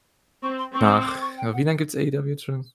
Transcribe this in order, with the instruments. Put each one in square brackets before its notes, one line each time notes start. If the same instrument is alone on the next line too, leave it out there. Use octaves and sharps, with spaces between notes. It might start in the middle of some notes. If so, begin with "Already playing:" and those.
[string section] C4 [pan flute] C#6
[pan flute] C6
[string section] C4 [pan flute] C#6
[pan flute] C#6
D6
D6
C#6
G5
F#5